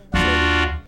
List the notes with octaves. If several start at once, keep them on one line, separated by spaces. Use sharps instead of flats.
D#2 D4 F4 F#4